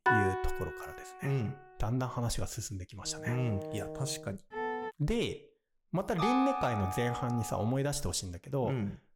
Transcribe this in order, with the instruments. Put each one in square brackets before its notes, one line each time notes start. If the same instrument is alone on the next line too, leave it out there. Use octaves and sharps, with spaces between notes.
[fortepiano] F#4 [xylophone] B5 F#6 A6
[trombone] D#3
[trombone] B3 [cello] A4
[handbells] F#5 G#5 A5 D6 D#6